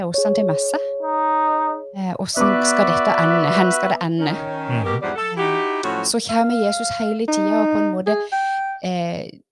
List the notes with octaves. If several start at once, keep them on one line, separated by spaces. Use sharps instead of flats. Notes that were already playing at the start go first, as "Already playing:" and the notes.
G#4 C#5
D#4
B3 F#4 B4 D5 E5 D6 F#6
D#3 C#4
B2 G4 A#4
E2 G#2 F3 G3 D5 F#5
A4
D#4 E4 F#4 G4
A2 F3 C#4 F#4
F5
D#4
G#4
G5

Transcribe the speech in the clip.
er oss han til messe. Åssen skal dette ende? Hvor skal det ende? Mhm. Og så kommer Jesus hele tida og på en måte eh,